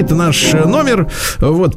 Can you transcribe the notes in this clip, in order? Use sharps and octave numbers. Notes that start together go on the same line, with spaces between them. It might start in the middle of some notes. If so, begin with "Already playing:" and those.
Already playing: C2 A#2 F#3 C4 C5
C3 F3 C4 D#4